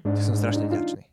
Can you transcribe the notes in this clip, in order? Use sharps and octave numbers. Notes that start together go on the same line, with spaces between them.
G#2 D4
D4
D#4
F4